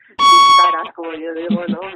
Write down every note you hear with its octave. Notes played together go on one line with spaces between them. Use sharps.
C#6